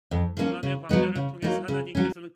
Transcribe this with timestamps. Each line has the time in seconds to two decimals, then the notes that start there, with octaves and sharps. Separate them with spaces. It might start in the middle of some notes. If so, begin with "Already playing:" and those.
0.11 F2
0.37 F3 A#3 C#4
0.63 C#3
0.89 F#3 B3 D#4
1.15 C#3
1.42 F#3 A#3 D#4
1.68 C#3
1.95 F#3 C#4